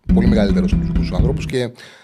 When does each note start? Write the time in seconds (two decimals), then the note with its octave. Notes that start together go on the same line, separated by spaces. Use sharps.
0.09 F#3
0.27 G#3
0.49 F#3
0.72 E3
0.95 E3
1.19 D#3